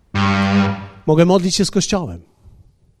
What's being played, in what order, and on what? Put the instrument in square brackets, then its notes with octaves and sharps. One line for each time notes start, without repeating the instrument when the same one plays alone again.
[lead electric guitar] G2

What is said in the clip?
Mogę modlić się z Kościołem.